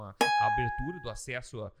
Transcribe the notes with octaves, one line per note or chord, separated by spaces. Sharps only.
G#5